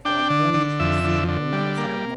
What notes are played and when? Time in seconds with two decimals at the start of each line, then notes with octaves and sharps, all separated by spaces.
0.05 D4 G5
0.30 D3
0.54 D3
0.80 F2 E5
1.04 D3
1.28 D3
1.53 G3
1.78 A#3